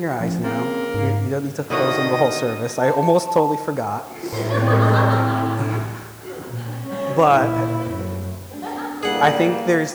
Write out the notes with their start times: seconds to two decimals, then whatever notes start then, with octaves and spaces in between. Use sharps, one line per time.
0.21 A1 F3
0.44 C#3 A#3 C4
0.94 G#2
1.70 A2 D3 D#3 B3 F#4 D#5 D#6 A#6
2.78 A5
4.33 A2
4.59 C4
6.46 A#2
6.86 C#4
7.33 A#2 E4
7.91 F#2
8.54 D4
9.03 A2 D#3 G3 A#3 G#4 F#5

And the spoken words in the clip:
your eyes now. You, you don't need to close them the whole service. I almost totally forgot. but I think there's